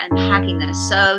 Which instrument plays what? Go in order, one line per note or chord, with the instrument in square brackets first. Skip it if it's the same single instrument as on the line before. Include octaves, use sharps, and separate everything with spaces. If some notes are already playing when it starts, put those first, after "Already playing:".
[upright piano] F#2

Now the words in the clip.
unpacking this. So,